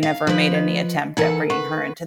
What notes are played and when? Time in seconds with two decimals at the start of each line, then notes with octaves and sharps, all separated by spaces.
0.03 F5
0.27 F3 B4
0.54 D#5
1.17 E3 D#4 E4 A4 A#4 F#5
1.50 B4 F#5 C#6